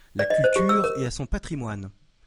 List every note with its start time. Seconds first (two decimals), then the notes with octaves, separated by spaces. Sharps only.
0.19 D5
0.30 D#5
0.44 C5
0.56 G4
0.69 E6
0.84 A#4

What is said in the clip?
la culture et à son patrimoine.